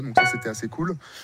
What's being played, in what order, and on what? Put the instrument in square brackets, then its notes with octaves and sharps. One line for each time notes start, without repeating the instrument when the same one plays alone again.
[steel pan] F#5